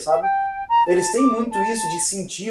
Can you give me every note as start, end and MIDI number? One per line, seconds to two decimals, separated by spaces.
0.09 0.21 76
0.22 0.64 79
0.69 0.84 82
0.86 1.11 81
1.16 1.41 86
1.50 2.01 81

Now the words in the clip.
sabe? Eles têm muito isso de sentir